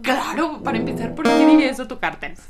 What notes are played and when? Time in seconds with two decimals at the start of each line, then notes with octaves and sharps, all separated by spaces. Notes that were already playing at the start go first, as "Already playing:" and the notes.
0.59 A#1 E2
1.25 A#3 C#4 D#4